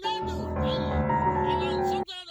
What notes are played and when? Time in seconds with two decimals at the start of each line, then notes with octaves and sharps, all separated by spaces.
0.04 F#3 A5
0.22 E1
0.39 E1
0.56 D2
0.74 E1
0.91 D2
1.09 E1 A#5
1.22 A#5
1.26 F#3
1.35 A5
1.44 E1 A#5
1.61 F#3 G#5
1.78 G5